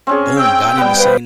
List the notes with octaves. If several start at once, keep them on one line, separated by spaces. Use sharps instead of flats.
C4 C#4 G#4
G5 E6
G3 B3
B4 C5 F5